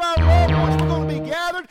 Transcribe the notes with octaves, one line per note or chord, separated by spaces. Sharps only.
E2
D#3